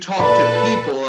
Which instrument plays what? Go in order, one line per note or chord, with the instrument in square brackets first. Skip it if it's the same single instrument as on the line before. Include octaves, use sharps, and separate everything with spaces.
[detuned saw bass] A#2 [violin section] A4 B4 [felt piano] D5 B5